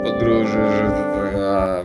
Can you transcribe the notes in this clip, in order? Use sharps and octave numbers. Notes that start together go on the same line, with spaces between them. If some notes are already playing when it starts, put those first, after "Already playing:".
Already playing: G2 D3 C4 D5
D4
D4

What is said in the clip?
podróży, że to, to a,